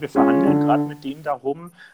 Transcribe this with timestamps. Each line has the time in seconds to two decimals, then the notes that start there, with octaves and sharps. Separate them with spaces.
0.15 G#3 C#4 F4
0.47 D3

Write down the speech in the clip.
Wir verhandeln gerade mit denen darum,